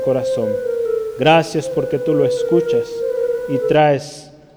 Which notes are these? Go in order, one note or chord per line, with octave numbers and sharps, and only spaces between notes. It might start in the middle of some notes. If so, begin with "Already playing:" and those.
Already playing: C5
B4
A#4
A4
C5
B4
A#4
A#4
C5
B4
A#4
B4
A4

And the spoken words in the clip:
corazón. Gracias porque tú lo escuchas y traes